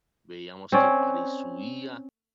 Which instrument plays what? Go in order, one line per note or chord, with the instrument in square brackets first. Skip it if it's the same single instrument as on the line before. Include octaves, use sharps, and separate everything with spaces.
[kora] C4 C#4 D5